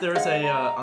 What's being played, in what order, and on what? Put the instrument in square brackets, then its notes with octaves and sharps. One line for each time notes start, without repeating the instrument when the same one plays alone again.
[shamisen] G#3 D#5 F5 [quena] F#5
[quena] A#5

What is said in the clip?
there's a uh,